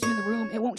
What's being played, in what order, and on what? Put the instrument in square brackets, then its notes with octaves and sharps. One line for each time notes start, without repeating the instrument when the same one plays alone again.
[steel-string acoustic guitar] C#5